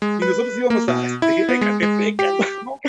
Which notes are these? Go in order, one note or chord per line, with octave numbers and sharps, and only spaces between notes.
G#3
B4
A#3
B2
E4
B3
G#3
G#3
G4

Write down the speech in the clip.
Y nosotros íbamos a, este, a Ecatepec, ¿no?